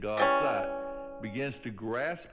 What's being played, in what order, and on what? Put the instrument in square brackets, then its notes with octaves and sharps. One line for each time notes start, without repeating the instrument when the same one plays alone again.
[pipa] E3 G3 C#4